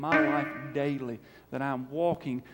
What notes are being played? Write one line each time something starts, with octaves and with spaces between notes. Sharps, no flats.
D4 D#4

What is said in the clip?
my life daily, that I'm walking